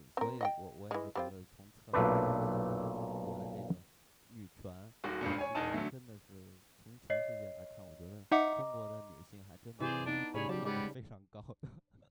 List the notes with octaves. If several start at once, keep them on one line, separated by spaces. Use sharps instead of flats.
C4 A#4
D#5 F#5 G5
E3 G#3
G3 C4 F4
B1 A#2 A3 D4 B4
D#1 D#2 F#4
G1 C#2 G2 A#2
C#5 G#5
E1 E2 D#4 G#5 A5 D#7
D3 F#3 A3
C#5 D#5 C7
D#4 D#5 E5 F#5 A#5 D6
C3 E3 G#4 C5 D5
B3 D4 D#4
A2 C#3 G3 G#4 C#5 B5
F#3 G3 A5
G3 G#3 B3 C4